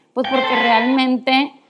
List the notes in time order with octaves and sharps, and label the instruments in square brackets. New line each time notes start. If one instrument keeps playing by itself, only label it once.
[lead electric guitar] G5
C5
A4
B4